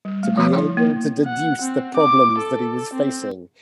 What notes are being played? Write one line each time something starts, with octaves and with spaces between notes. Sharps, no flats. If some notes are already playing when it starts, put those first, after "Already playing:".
G3
A3
F3
E4
A#3
F#5
C4
D6
A4
C4